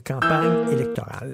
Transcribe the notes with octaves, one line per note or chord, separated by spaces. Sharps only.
E3 E6 G6
A#3
A#3